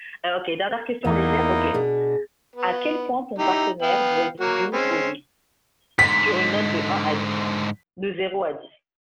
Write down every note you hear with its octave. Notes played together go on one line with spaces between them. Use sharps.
E2 A#3 B3 D#4 E4
B2 D4 G#4
B3
D#4 E4 G4
B3 F5 G5
F#3 A#3 F#4
G#3 C4 C#4
G#2 D3 B6